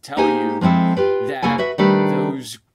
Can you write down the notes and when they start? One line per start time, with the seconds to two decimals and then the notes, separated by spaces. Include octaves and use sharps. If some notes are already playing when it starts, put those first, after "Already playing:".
0.17 A#3 D#4 G4 G#4 C5 G#5
0.61 F3 G#3 C4 E4 A4
0.97 F4 G4 B4
1.43 C#3 A#3 E4 A4 G#5
1.58 F#4 B4 E5
1.78 D#3 G3 A3 D4 A4 B4